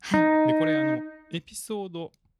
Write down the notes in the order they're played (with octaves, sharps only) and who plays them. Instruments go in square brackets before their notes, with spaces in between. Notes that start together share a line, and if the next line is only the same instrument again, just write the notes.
[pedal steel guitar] D#4